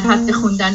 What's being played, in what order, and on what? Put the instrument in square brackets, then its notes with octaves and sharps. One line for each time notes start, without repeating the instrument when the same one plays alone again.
[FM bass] A#3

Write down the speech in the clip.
حد خوندن